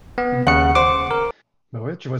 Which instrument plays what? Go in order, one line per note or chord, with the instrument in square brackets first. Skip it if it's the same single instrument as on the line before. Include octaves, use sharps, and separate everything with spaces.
[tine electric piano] B3
[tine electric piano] D#2 C#3 C#7 [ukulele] F#5
[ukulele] C5 [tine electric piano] D6
[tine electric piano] A#4